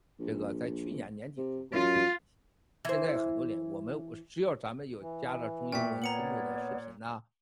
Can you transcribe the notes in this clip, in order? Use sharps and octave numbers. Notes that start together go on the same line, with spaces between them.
A#1
C3
F#2 F4
E3 C5
E3
A#2 E5 G5 C#6 B6
B3 C#5 D5 A#5 C#7 F#7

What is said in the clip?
这个在去年年底的时候跟我们都有联系，现在很多联我们只要咱们有加了中英文字幕的视频呐，